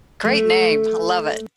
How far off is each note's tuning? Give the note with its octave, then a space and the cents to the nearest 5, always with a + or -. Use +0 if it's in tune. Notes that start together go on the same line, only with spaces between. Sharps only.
A3 +0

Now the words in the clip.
Great name. I love it.